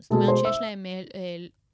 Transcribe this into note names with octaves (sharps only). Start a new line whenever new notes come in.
B2 G#3 A4 A5
C5 C6
E5 E6